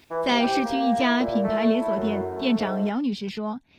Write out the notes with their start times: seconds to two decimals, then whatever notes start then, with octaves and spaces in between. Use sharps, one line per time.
0.11 E3
0.28 C3
0.40 G4
0.65 A#3
1.00 E4
1.20 A#2
1.44 A3
1.81 E4
1.97 F#2
2.36 A3
2.59 G#2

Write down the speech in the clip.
在市区一家品牌连锁店，店长杨女士说